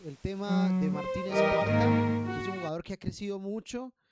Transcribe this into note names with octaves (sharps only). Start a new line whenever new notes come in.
F#3
C5
E3 G3 G4 A#4 D#5
G#2 D#3 A#3 A#4
F#4